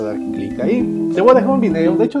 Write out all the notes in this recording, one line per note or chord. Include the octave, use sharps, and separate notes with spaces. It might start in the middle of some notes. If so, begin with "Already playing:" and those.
Already playing: E4
C4
A2
B3
G#3
E3
E4
C#4
G3
G3
E4
E3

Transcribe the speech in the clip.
a dar clic ahí. Te voy a dejar un video, de hecho